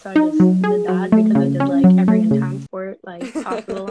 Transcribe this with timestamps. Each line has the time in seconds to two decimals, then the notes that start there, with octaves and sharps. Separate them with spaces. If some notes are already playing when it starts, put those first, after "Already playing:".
0.16 D#4
0.40 F#3
0.64 G#4
0.88 F#3
1.12 A3
1.35 C#3
1.60 C#4
1.84 F#3
2.08 A3
2.31 C#3